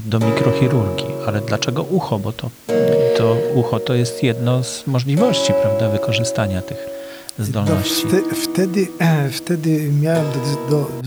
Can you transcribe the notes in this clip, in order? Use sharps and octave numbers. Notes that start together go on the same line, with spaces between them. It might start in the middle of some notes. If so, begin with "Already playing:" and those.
C#3 F#3 A#3 E4
F#3 A#3 D#4
F#3 C#4 E4
E3 B3 D#4
B2 A#3 E4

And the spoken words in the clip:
do mikrochirurgii, ale dlaczego ucho? Bo to, to ucho to jest jedno z możliwości, prawda, wykorzystania tych zdolności. No, wtedy, wtedy miałem do, do, w